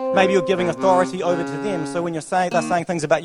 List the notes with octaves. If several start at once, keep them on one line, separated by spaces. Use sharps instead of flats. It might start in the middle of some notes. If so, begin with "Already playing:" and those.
Already playing: C4
G#2
A#2
C3
C#3
D#3 A#3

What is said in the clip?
Maybe you're giving authority over to them, so when you're saying they're saying things about